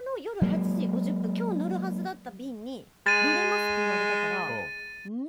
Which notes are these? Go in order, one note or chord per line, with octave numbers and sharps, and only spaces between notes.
F#3 G#3 A#3
G#3 A6 D#7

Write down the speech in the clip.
の夜8時50分、今日乗るはずだった便に乗れますって言われたから、う ん。